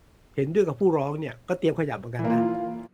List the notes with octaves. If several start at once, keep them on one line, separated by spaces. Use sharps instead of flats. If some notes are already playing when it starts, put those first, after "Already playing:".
E3
A#3
F4